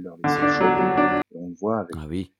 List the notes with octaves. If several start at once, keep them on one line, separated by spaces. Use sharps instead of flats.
D3
D4
F#3
F#3
D4